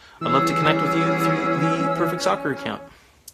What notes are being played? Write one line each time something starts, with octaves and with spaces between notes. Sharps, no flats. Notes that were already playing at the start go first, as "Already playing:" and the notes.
E3 G3 B3 C#4 G#4 E6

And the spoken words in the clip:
I'd love to connect with you through the Perfect Soccer account.